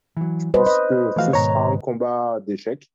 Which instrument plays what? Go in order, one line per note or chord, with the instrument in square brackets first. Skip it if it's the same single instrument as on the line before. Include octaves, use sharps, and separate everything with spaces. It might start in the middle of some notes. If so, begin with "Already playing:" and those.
[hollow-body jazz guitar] E3 F#3
[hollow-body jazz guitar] G3 [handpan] B4 C5 D#5
[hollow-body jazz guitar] B4 [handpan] D#5
[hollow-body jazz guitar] E3 F3 F#4 [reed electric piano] A3 F5
[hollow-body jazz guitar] G#2 B2 D#3 [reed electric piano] C#5 A#5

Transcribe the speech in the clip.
Je pense que ce sera un combat d'échecs.